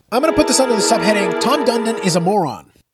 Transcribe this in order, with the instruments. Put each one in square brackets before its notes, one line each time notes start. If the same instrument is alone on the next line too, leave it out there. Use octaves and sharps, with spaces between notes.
[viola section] B3 E4 G#4 A#4 D5 A5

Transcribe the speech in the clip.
I'm going to put this under the subheading Tom Dundon is a moron.